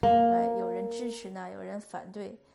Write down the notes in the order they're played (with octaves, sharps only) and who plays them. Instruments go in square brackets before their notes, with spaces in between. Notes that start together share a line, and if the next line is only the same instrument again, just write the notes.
[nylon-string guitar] A#3